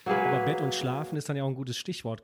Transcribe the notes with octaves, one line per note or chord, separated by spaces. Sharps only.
F#3 A#3 G#4 B4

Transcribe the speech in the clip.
Aber Bett und Schlafen ist dann ja auch ein gutes Stichwort.